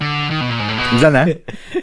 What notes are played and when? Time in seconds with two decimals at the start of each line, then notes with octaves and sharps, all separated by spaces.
0.01 D3
0.30 D#3
0.41 B2
0.50 A#2
0.60 G#2
0.69 A2
0.78 B2